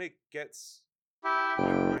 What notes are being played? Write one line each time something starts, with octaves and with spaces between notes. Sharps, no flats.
E4 G4 E5
F#1 G5